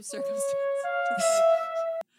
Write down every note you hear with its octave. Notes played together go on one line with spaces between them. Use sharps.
C#5
F5
E5
E5